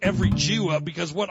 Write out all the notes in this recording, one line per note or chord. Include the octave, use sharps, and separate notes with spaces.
F#3
A#2
G2
D3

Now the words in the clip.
every Jew up, because what